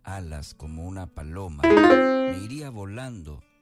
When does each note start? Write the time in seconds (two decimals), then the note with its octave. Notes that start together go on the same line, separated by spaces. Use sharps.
1.63 E4
1.70 G#3
1.77 D#4
1.83 F4
1.90 C4